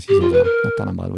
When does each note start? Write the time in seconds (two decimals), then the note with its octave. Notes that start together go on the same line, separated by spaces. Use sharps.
0.08 G4
0.20 F4
0.32 B4
0.44 A#4